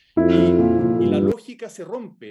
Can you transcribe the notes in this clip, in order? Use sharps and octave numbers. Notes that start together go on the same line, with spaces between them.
F2 E4
F3
A#2
A#2
G2 A#2